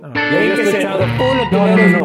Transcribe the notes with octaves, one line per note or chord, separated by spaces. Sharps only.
D4 A4 C#5 A5
D2 A#2
A#5 B5
F#3
G#3 G4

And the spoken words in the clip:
No, yo, he que se- escuchado full No, no, hoteleros no, no.